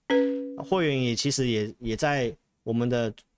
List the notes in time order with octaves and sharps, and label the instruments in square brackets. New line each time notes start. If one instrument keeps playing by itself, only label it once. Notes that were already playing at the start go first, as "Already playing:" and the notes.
[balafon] C#4 B4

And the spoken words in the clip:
会员也其实也也在我们的